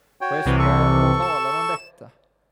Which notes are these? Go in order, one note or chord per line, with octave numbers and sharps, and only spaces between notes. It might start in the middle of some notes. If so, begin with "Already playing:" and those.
F#4 C#5 G5
C2 C3 E3
A4 C#6
E7